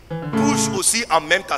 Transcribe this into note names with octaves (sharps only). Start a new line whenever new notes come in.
E3
D3
A2 C#3 A3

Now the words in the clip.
bouge aussi en même temps.